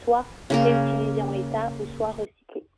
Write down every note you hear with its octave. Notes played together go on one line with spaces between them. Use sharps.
C#3 A#3 A#4